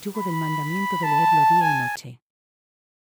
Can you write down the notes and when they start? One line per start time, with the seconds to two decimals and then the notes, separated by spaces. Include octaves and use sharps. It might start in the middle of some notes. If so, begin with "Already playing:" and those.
0.17 B5
1.03 A5
1.61 G#5